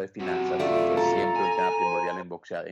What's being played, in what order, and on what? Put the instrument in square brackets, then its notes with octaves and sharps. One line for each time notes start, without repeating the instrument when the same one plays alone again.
[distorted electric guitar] F#2 C3 [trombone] F#4
[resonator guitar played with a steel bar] A3 D5 [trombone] F4
[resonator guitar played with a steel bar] A4 [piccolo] A#5
[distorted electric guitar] G#5
[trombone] C5